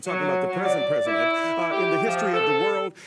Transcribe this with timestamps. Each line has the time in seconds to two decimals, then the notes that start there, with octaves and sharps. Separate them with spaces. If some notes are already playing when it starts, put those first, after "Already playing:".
0.06 F#3
0.49 F#3
0.64 D5
1.06 E4
1.71 G4
2.06 F3
2.34 A4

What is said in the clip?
talking about the present president uh, in the history of the world.